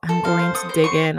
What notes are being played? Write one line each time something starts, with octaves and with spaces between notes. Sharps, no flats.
A4
C5 F5
C5
A4 D#6
C5
C5 C#6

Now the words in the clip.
I'm going to dig in.